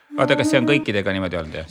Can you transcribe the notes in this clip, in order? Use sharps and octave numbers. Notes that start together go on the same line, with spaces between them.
D4
D#4
D#4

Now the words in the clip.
oota, kas see on kõikidega niimoodi olnud jah?